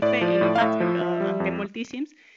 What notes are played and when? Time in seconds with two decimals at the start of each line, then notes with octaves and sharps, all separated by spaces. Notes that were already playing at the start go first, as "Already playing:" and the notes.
0.02 A2 D5
0.21 F3
0.41 A2
0.56 F5
0.61 A2 E5
0.80 F3
1.01 F3
1.20 G3
1.40 F2